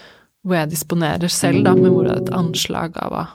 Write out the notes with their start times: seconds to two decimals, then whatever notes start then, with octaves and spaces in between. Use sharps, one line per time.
1.43 C#3
1.54 A#2
1.66 F#3
1.77 C3